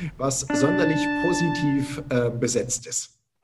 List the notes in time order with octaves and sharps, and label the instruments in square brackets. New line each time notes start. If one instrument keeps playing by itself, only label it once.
[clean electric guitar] D4 [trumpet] A5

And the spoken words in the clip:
was sonderlich positiv äh, besetzt ist.